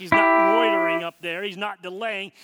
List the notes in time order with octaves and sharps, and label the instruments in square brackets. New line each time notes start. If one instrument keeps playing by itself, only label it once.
[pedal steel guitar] E4 G4